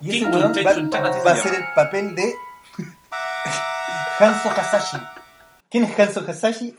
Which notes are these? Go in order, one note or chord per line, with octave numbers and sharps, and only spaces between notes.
D#4 E4 F5 A#5 F6
D#4
C5 C#5 E5 F#5 G5 A#5
G#5 E6 F6 C#7
B5
E5 F#5 A#5 D6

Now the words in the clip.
Y ese weón va, a se ser el papel de Hanzo Hasashi. ¿Quién es Hanzo Hasashi?